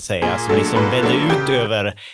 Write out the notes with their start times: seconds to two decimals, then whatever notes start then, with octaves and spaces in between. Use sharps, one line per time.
0.22 A#2 G#4
0.49 F#3 A3 D4 A4
0.75 A#2 B4
1.03 F#3 A3 D4 A4
1.30 C#3 G4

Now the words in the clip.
säga, som liksom välde ut över